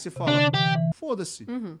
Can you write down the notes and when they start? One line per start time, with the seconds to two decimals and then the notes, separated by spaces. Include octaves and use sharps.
0.16 C3
0.28 D3 D4
0.54 E3 G4
0.75 E3